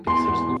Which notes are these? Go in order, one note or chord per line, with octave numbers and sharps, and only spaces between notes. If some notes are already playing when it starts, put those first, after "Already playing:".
E2 C6
E2